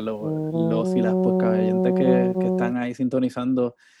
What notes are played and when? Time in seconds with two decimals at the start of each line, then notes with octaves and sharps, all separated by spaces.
0.22 D#3
0.52 E3
0.83 F#3
2.04 F#3
2.35 F#3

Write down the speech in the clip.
lo- los y las pues oyentes que, que están ahí sintonizando,